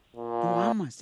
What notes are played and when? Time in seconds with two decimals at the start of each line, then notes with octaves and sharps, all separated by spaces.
0.16 A#2